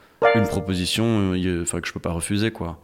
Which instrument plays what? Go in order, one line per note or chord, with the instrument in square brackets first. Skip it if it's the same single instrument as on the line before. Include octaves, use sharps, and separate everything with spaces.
[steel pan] A#4 D5 F5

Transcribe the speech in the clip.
une proposition enfin que je peux pas refuser quoi.